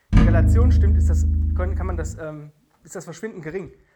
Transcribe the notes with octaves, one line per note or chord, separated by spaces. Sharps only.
G#1 D#2